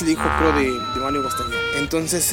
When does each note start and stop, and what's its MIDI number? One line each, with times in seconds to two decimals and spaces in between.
0.16 0.58 38
0.66 1.47 88
1.50 1.84 70